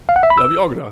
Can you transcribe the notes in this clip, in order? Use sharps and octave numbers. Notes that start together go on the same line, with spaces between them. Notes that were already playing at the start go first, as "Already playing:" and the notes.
F5
F#5
E5
B5
E6